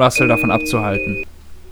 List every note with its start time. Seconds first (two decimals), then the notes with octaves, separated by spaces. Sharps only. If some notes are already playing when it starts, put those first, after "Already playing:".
0.16 D#4 A#4 D5 D#7
0.95 G4 C5 D#7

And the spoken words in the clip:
Russell davon abzuhalten.